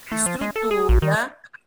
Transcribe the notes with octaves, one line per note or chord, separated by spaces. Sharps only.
A3
F3
G#3
A4
G#4
A#1
D#3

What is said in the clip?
Estrutura